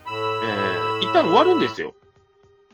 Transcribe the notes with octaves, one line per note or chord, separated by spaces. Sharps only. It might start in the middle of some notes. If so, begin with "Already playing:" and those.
A2 B5 E6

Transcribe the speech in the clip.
えー、一旦終わるんですよ。